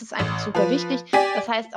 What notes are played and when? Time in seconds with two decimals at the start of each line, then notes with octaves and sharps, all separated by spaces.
0.19 A1
0.55 F3 B4
1.13 G4 D5 G#5 B6